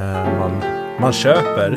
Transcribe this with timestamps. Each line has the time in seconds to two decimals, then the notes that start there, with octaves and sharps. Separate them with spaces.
0.14 G#4
0.24 C#3 F3 A3 C#4 F4 G4
0.61 G4
0.98 A2 F3 A#3
1.35 A4
1.45 D#5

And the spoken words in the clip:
Eh, man, man köper.